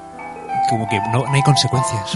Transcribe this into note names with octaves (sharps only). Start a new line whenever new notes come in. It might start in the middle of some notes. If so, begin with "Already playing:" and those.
G#5
A#4
G5
F5
G#5
A#5
G#5
G5
F5